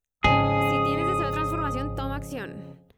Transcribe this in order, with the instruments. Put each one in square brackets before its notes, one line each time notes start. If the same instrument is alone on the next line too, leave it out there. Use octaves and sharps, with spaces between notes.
[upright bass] G#1 [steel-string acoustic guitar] F2 C#3 [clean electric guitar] G#4 [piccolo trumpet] D#6